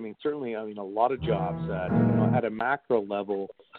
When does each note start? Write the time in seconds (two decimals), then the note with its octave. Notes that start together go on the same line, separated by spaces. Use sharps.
1.21 D#2 E3
1.88 A#2 D#3 E3 F#3 G#3 A#3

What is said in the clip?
I mean, certainly, I mean, a lot of jobs. Uh, to, you know, at a macro level,